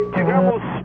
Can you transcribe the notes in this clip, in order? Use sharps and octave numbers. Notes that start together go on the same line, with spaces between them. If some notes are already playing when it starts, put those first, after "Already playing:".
Already playing: G#4
F#3
E3
F#3